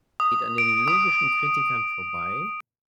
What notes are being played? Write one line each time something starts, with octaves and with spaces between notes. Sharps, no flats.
D#6
D7
D#6